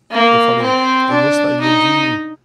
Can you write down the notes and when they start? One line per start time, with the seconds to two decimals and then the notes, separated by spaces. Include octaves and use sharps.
0.11 A#3
0.62 C4
1.10 D4
1.61 D#4